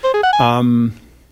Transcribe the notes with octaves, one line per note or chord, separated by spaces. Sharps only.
C5
G#4
F#5
G#5